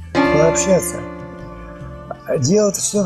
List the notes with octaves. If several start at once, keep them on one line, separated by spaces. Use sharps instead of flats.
F3 C#4 D4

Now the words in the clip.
пообщаться, дело все